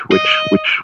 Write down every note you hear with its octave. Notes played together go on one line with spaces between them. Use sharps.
D#5